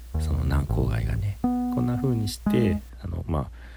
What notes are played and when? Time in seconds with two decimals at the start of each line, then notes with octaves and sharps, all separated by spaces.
0.14 D#2
0.69 A1
1.44 B3
2.46 G#3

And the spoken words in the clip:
その軟口蓋がね。こんな風にしてあのまあ